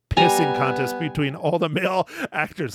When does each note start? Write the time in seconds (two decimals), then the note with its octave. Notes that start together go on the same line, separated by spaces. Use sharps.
0.17 G3 B3 G#5 A#5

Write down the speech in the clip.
pissing contest between all the male actors.